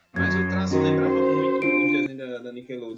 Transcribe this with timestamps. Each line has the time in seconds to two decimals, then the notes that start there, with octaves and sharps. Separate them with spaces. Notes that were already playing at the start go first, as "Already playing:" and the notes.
0.16 F#2 G#6
0.71 D#3 C#4 F#4 A#4
1.07 C5
1.62 D4 F4 D7